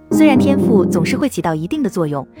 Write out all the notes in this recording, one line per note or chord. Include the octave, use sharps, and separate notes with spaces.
G#3 D#4
G2
F3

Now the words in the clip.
虽然天赋总是会起到一定的作用，